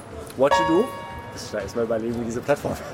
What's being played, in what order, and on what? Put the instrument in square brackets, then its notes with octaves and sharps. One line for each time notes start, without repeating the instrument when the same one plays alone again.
[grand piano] C#5 A#5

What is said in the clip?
What You Do. Ich muss da erstmal überlegen, wie diese Plattform